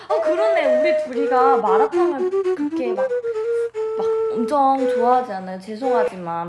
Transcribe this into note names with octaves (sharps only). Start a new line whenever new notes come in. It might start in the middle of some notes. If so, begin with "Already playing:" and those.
D#5
E5
D#5
E5
D5
D#5
A#4
B4
A#4
A4
F4
F#4
G4
F#4
D4
E4
F#4
C5
B4
A#4
A4
A#4
A4
B4
B4